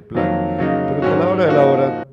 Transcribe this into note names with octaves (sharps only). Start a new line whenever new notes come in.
F2 D#3 F#3 A#3
C#3 F#3 A#3 D#4
G#2 F#3 C#4 F#4
F3 A#3 D#4 F#4